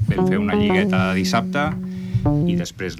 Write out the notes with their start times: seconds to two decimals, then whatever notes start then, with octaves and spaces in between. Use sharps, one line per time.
0.18 F#3
0.36 G#3
0.53 G#3
0.70 F#3
0.81 G#3
0.87 F#3
2.26 D3
2.43 F3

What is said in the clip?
vam fer una lligueta dissabte i després